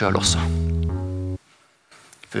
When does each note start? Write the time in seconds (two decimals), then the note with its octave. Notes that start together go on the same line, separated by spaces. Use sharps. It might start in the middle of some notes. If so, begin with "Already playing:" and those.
0.09 G2
0.26 E2
0.89 F#2